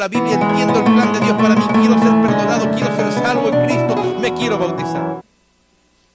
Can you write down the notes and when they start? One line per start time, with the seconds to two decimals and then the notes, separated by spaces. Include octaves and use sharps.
0.14 E3 B3
0.32 E3
0.41 G#3
0.49 G#2
0.68 G#2 B3
0.86 G#2 A3
1.03 G#2 G#3
1.21 G#2 G#3
1.38 G#2 A3
1.56 G#2 G#3
1.69 G#3
1.74 G#2 A3
1.92 E3
2.02 A3
2.10 G#2
2.28 D3 G#3
2.45 F#2
2.55 A3
2.64 D3
2.82 D3 G#3
2.98 F#2 G#3
3.16 D3 B3
3.34 E2 C#4
3.52 B2 D4
3.70 B2 E4
3.89 E2 F#4
3.97 G#4
4.04 E2 F#4
4.23 E2
4.41 E3
4.59 F#2
4.78 E3
4.94 F#2